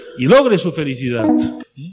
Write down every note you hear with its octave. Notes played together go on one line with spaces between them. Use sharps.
B3 D#4 E4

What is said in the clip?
y logre su felicidad.